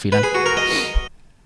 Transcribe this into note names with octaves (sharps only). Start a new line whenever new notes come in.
B4
G#4
F#4
A#4
D#5